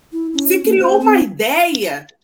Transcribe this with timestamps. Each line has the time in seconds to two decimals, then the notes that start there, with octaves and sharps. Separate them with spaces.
0.13 E4
0.34 C#4
0.66 A#3
0.80 C5
1.00 C4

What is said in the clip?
Se criou uma ideia